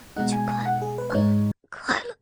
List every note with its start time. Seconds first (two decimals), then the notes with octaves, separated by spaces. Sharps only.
0.16 B2 G#3 D#4 F#5
0.32 G#5
0.49 G#5
0.66 F#5
0.82 G#4
0.98 B4
1.14 G#2 G#3 D#4 C#5